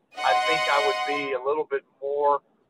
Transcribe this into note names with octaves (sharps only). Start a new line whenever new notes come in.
D#5 F#5 C6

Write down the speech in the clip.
I think I would be a little bit more